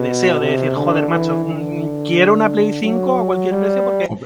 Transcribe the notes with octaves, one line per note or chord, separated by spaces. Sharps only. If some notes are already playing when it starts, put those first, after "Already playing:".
Already playing: B2
C3
D3
E3
D3
F#3
G3